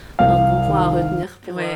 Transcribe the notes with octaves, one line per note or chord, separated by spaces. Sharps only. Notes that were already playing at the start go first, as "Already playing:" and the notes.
C2 F5
D#3